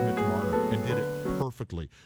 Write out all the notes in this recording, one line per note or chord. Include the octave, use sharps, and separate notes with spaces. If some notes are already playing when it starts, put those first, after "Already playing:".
Already playing: A2 F#3 B3 F#4 B4
A2 G#4
B4
F#3 B3 A4
D3 B4
F#3 C#4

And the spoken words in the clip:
Mitch Marner and did it perfectly.